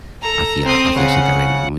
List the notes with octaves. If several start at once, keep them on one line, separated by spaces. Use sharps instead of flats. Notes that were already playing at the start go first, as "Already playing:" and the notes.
A4 A#5
C4 D#6
C#3 F#5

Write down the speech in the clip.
hacia, hacia ese terreno. ¿no?